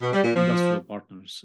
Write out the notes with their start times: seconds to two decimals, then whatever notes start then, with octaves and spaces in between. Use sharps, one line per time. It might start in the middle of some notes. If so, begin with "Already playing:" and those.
0.01 B2
0.13 G3
0.24 A#2
0.35 F3